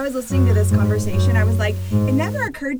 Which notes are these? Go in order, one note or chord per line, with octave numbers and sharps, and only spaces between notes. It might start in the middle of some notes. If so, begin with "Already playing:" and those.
F#2
G#2
F#2
G#2